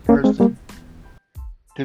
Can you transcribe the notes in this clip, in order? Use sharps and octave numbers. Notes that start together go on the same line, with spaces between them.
A#3 C#4
G#3 C4
G3 A#3